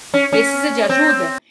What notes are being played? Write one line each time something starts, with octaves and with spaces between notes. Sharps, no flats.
C#4
C#4
C4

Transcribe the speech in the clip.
Precisa de ajuda?